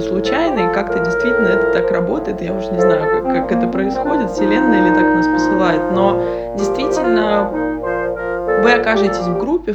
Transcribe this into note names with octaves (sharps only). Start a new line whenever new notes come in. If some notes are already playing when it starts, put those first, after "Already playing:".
Already playing: A2
F3 A4
G4
F3 A4
A2 A#4
A2
F3
F3
A2
A2
F3 A4
A4
F3
C4
A#2
A#3
A#2 C4
C4
F3 D4
F3 D#4
A#2
A#2
F3
F3
A#2
A#2
F3 G4
G4
F3
D#4
F4
A#2
D4
A#2 D#4
F3 C5
F3 A#4
A#2 A4
A#2
G4
F3 A4
G4
G4